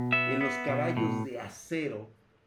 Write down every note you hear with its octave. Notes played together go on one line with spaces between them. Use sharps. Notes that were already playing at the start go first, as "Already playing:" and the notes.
Already playing: B2
B3 E5
B3
B2
A2